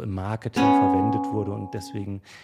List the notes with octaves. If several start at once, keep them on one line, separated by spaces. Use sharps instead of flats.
B3 C#4 F#5